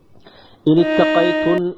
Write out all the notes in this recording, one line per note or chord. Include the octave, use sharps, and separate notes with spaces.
D#4